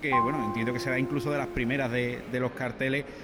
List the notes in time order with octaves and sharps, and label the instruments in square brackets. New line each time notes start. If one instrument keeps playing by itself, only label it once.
[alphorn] F4 [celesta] G5 C6